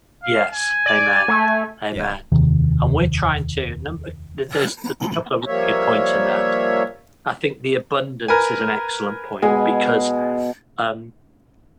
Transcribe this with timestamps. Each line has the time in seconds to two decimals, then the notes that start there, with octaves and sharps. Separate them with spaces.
0.23 F5
0.53 G#5
0.86 D5
1.28 A3
2.32 F1 D#2 C3 D#3
5.46 F3 G3 A#3 C#5 E5
8.28 A#4 B4 G#5
9.42 B2 G#3 G#5